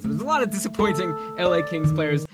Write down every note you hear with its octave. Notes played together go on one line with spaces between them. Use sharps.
A3
A4
D5
D#3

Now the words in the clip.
So there's a lot of disappointing LA Kings players.